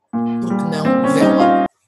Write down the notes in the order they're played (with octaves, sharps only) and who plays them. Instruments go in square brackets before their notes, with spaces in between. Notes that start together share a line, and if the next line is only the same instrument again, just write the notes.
[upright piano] A#2
G3
A#2 C4
C#4
G3 D#4
F4